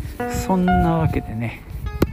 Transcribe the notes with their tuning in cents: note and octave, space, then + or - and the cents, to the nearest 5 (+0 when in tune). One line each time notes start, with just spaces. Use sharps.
B3 -30
F5 +40